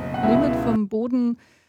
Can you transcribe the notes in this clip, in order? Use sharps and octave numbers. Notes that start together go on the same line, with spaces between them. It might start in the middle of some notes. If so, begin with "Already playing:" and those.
Already playing: F#1 B2 D#5
F#5
C#2 B2 E4 E5